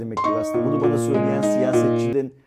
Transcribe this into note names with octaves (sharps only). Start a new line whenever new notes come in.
C6
D#4 C#6
A#2
A#2
G#3
D#4
A#2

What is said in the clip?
demektir aslında. Bunu bana söyleyen siyasetçiden